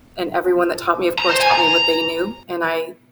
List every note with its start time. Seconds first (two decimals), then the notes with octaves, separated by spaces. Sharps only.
1.19 A#5
1.30 C5
1.41 G#5
1.52 A#5